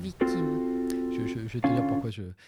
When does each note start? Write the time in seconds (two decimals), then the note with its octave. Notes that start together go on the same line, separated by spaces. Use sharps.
0.21 C4 F4 F#4 A4
1.64 D3 C#4 F4 F5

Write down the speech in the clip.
victime. Je, je, vais te dire pourquoi je,